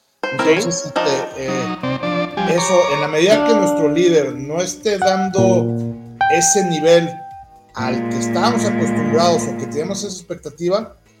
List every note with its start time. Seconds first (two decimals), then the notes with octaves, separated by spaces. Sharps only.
0.23 C5
0.39 C4 E4 A#4
0.57 C#5
0.96 D#3 F3 D4 D#4
1.48 F#3 D#4
1.83 C3 C4 D5
2.03 F3 D4 D5
2.37 F3 G3 G4 G#5
2.58 C#5 A#5 D6
3.31 D4 F5
5.02 F#5
5.38 A#2
6.21 G5
7.78 A#2 G#3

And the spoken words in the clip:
Entonces, este, eh, eso, en la medida que nuestro líder no esté dando ese nivel al que estábamos acostumbrados o que teníamos esa expectativa,